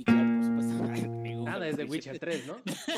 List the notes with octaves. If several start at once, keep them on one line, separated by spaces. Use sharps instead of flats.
A#2 A#3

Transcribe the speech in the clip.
Y claro, por supuesto, nada es The Witcher 3, ¿no?